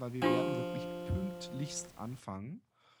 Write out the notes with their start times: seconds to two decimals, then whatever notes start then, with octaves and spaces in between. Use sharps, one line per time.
0.22 F3 D4 F4 G4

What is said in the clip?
weil wir werden wirklich pünktlichst anfangen.